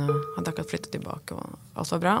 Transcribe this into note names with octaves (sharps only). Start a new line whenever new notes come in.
A4